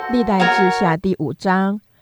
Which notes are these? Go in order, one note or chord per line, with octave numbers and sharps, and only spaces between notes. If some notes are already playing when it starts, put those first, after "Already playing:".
Already playing: F#4 A4 C5
F#4 A#4 C#5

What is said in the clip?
历代志下第五章。